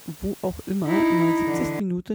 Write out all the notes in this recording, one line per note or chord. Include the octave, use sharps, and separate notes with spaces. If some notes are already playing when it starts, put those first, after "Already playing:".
D#4 E4
D3 E3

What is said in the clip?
wo auch immer, in der 70. Minute